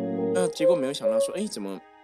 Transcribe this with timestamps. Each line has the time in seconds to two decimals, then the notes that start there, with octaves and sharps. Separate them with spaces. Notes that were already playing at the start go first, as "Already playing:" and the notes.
Already playing: A2 F#3 A#3 C#4
0.18 A#4
0.61 C5
1.04 C#5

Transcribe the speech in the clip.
那结果没有想到说，哎，怎么